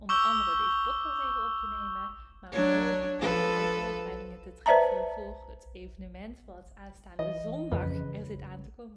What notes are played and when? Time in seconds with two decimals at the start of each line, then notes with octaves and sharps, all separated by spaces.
0.09 C#6 D6 E6 G6 G7
2.52 F#3 D4 C#5
3.19 F3 A4 B4
4.66 B4 C5 D5 E5 A5 A#5
7.19 E3 D#5
7.72 F2 C#3 B4